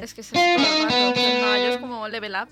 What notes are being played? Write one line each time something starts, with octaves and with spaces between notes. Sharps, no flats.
F4
C#4
D#4
B3
B3